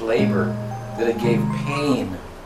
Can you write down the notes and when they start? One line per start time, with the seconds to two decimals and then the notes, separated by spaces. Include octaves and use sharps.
0.18 A#2 G#3 D#5
0.71 G5
0.98 G#5
1.24 C3 D#3 G#3 A#5
1.50 C6
1.72 C#6
1.76 D#6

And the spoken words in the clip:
labor that it gave pain